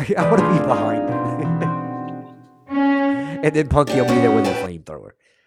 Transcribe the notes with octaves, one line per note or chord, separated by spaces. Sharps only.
E3 G#3 G4 B4 D5
A3 C4 D4 F4 G#4
D#4 G#4 F5
B2 C4
E3
C4 F#4
C#4
D4 G4 F#5
B3 C#4 F#4
B4 E5 G5 A5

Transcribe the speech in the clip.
I want to be behind him. and then Punky will be there with their flamethrower.